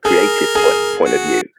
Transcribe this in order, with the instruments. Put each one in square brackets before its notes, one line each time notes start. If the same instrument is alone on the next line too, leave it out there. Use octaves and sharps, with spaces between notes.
[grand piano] G#4 [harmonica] A#4
[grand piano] G#4
[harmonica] F#4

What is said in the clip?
creative point, point of view.